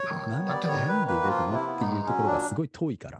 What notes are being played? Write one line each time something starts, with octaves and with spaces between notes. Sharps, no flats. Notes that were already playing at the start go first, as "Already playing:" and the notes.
Already playing: C#5
D#3
B3
G3 D5
D#3 C#5
D#3 B4
A#3 B4
F#4
F3 F4
C3
E4
B3
D#4
G#3
F#3 C#4
A#2 D4